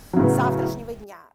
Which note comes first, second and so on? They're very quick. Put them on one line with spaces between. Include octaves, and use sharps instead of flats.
F#3 C#3 A2 B3